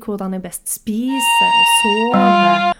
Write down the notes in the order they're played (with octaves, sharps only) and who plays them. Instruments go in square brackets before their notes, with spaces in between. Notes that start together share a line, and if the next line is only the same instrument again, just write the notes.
[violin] A#5 F7
[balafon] G3 [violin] F4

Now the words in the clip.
hvordan jeg best spiser og sover